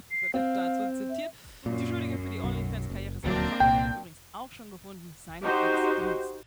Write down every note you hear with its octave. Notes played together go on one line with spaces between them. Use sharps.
C7
C4 F5
E5
F#2 A#2
B1
F#1
D#1 D2 F#3 A#3 C4 D4
C2 A#2 G5
D#4 F#4 G4 C5